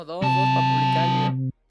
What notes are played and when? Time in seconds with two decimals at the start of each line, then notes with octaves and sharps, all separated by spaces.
0.22 C3 F#3 A5